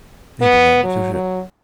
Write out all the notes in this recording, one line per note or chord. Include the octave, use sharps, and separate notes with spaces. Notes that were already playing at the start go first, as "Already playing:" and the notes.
B3
F#3
F#3